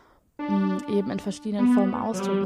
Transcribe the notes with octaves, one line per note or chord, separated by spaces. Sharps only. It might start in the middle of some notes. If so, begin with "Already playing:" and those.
D4
B3
F#3
G3